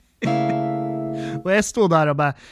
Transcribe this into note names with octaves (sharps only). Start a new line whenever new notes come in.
C#3 A3 A#3 E4 E5 F5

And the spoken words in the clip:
og jeg sto der og bare